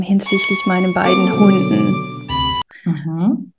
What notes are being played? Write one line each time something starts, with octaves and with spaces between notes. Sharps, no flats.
C#6
A#3 C4 A4 D6
B2 D3 F#3
D2 C3 B5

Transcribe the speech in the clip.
hinsichtlich meinen beiden Hunden. Mhm.